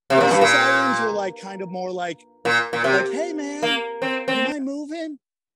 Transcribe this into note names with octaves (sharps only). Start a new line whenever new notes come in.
C3
A#2
G2
A#2
A#2
A#2
C3
A#3
C4
C4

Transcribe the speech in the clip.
Those sirens were like kind of more like, like, hey man, do you mind moving?